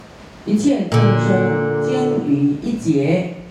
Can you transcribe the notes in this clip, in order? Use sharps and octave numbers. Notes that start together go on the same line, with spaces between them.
A#2 D3